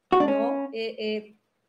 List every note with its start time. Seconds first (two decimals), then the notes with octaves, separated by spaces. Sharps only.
0.12 F#4
0.20 D4
0.28 C#4